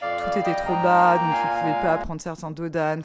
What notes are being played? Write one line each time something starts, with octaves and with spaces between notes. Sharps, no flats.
F2 D5 F5
D5 F5
G3
D#5 G5
G#2 G5 A#5
A#3
A#2 F5 G#5
G#3